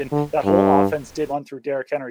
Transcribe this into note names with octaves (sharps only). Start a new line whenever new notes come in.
D3
G2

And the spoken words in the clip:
And that whole offense did run through Derrick Henry.